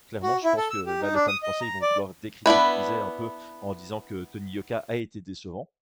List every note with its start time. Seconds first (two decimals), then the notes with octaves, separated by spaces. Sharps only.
0.23 F#4
0.44 E4
0.57 A4
0.70 E6
0.86 G4
1.01 D#4
1.14 D4
1.28 D#6
1.43 D#5
1.61 A#5
1.82 D5
2.46 B3 D4 E4 B4